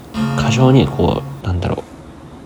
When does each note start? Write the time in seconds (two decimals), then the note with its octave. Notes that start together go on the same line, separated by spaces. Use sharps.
0.14 C#3 F3 A3 A#3